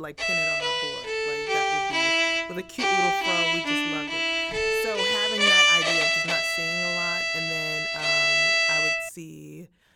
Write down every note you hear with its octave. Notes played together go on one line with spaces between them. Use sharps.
E5
B4
A4
G4
E4
G4
E4
D4
E4
A4
B4
D5
E5
E5
E5